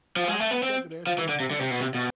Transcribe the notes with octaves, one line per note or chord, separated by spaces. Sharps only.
F3
G#3
A3
B3
C4
F3
E3
D3
C3
D3
C3
B2
C3
B2